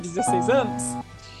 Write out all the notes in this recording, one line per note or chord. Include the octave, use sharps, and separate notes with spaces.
F#5
B2 G#5